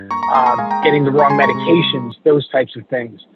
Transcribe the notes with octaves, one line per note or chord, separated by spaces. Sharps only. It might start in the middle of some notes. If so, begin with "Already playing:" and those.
Already playing: G2
A#3 A#5 C#6
A#5 C#6
A#3 C6 D#6
A#5 C#6
G#3 F5 G#5
G5 A#5
C#4 G5 A#5
G#3
A#5 C#6
G#3 G#5 C6
A#5 C#6
C3
G3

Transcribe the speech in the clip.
um, getting the wrong medications, those types of things.